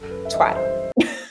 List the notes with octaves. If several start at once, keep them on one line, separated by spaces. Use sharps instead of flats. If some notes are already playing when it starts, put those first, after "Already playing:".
Already playing: F#2 A4
B4
E5
E3 G3 D#5
C5